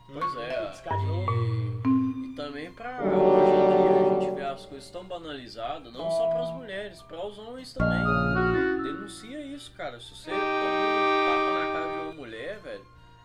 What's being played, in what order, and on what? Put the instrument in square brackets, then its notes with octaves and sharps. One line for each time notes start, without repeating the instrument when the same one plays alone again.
[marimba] C#6
E5
G2
A#2
C4
[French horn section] D#2 D3 F#3 G3
[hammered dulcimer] E3
[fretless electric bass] A#1 [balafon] D5 D#5 C#6 [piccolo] F6
[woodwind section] C#3 D#6
F#4
[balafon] C#4 E4 [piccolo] A6
[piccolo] E6
[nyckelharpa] D#4 G4